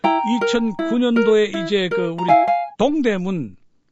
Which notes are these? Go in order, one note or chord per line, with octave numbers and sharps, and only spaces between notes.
E4 G5 A#5
A#4
E4
A#4
E4
A#4
A#5
E4 F5 G#5
F5 G#5